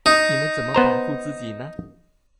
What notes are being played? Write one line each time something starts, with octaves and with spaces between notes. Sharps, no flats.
D#4
B3 C5 A#5